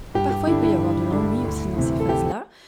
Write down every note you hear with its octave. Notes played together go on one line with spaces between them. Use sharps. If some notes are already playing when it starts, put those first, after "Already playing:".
G2 G4
G4
D3 G3 D4 E4
E4
G2
D3 G3 D4
D2
C3 E3
A4
G4